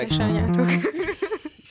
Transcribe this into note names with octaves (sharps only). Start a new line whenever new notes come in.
D#3
G#2
E3
F2
F3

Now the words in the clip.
édesanyjátok.